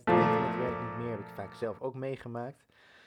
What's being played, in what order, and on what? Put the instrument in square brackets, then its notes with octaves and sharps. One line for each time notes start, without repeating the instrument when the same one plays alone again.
[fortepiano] A#2 F3 A3